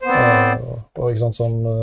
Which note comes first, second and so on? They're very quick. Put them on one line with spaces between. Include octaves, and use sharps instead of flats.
C5 B3 C4 D5